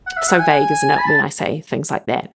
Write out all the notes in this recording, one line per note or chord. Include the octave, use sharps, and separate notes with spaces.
F#5
E5
F#5
G#5
B5
A5